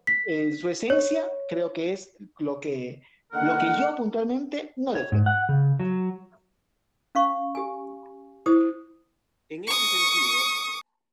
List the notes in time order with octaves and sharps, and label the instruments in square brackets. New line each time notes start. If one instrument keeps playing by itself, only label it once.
[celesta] B6
C#5
[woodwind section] D3 D#3 A#3 A#4 F#5
[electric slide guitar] C#5
G#2
F#5
C#3
F#3
[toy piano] C#4 F5 C#6
G4 G#5
[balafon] E4 [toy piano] C5 D#6
[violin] C#6 D#6